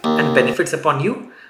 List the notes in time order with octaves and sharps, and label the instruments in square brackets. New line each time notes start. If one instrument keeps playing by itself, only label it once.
[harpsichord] D#2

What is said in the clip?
and benefits upon you